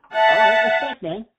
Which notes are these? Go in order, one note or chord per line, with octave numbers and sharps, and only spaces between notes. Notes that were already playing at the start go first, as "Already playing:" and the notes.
E5 F#5 A5